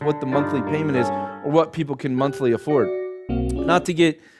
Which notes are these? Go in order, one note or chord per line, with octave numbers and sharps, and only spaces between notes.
D3
G2 D#4 F4 D5
A#3
C#4 A4
G4 F#6
F#4 D5 E5 A#6 C#7
B1 A#3 C4 F#4 F5
C#4 F4 G#4 D5